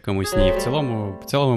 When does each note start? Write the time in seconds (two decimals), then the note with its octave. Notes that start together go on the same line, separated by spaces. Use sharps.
0.24 G#4
0.32 F#3
0.40 C4
0.48 A3
0.56 G3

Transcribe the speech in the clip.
комусь ні. В цілому, в цілому,